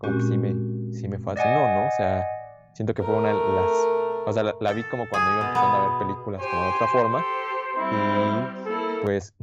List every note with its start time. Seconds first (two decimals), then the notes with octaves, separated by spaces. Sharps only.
0.04 A#2 G#3 C4 C#4 F#4 G4
1.36 D5 D#5 F#5 G#5
2.98 A3 A#4
4.68 A4
5.14 G#4
5.41 B2
5.55 B3
6.39 G4 C5 G#5
7.09 G4 A4
7.76 G3 C4 E4
8.66 A#3 E4 A4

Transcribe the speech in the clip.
como que sí me, sí me fascinó, ¿no? O sea, siento que fue una de las, o sea, la, vi como cuando iba empezando a ver películas como de otra forma, y pues